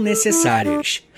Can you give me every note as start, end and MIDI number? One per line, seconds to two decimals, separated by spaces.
0.05 0.21 69
0.28 0.47 64
0.50 0.62 79
0.64 0.79 62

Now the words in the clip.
necessárias.